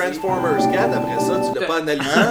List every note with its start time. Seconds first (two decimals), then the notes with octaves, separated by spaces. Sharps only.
0.18 A5
0.28 C2 G5
0.58 B2 G3 D4 G4
0.86 C2 A5
1.16 B2 G3 D4 G4 A5